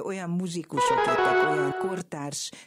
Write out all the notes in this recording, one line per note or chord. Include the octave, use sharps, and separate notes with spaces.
B4
A#4
G#4
E5
F#4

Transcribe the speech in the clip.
Olyan muzsikusok jöttek, olyan kortárs